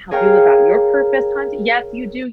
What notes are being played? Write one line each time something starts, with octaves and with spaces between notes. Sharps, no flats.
G#4 A#4 C#5 F5 G5 A#5